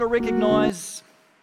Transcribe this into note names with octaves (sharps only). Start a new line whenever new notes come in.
A#3 F#4
D3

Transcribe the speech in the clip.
to recognize